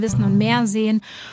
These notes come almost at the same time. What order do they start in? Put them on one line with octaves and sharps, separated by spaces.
G3 B2 D3 G#3